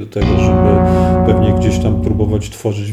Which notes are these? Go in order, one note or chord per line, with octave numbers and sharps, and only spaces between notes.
A#1 F2 F#3